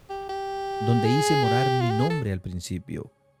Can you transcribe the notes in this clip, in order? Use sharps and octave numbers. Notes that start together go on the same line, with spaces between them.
G4
G4
G#4
G4
F4
G4
G#4
A4